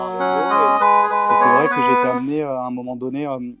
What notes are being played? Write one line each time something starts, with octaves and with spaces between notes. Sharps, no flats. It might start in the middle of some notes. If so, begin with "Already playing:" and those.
Already playing: F#3
C#4 F#5
G#3 D#5
G#3 B4
G#4
G#3 B4
B4
B3 C#5
C#5
B3 B4